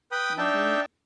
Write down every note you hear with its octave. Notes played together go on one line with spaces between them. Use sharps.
B4 G5 B5 D#6
D4 D#4 E5 G5 A5